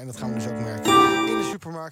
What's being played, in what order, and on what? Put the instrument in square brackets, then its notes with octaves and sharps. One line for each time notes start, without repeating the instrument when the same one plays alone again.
[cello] D2
[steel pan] E4 G4 [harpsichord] A#5 D6